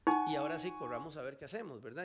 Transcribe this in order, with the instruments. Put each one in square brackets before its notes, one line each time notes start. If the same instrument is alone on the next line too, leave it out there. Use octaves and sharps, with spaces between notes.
[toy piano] D#4 [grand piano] F#5 G#5 C#6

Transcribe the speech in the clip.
y ahora sí corramos a ver qué hacemos, ¿verdad?